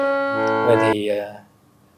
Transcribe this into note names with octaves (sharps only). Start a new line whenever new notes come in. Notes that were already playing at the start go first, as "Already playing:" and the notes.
Already playing: C#4
A2
E4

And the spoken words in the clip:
vậy thì ờ,